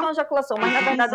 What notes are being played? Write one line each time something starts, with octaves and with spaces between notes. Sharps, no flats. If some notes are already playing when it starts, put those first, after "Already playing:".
G#3 D#4 F#4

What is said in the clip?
uma ejaculação, mas na verdade